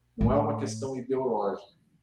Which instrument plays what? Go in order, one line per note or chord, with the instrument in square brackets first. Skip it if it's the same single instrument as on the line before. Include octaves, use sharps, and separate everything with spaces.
[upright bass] A2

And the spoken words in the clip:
não é uma questão ideológica.